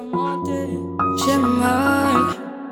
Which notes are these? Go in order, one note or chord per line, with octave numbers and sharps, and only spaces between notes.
F3 B5
F#2
F3
F#2 D#6
C#6
F#2
D#6
F#2
F#6
D#4 F6
C#6
F3 D#6